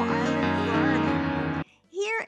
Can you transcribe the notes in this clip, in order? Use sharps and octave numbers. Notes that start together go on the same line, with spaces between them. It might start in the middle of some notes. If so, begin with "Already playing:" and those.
Already playing: F#2 A#3
D#3 C#4
D#4
F#2
G#4
D#3 D#4
A#3
E2 C#4
D#3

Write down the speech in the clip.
Island, Florida. Here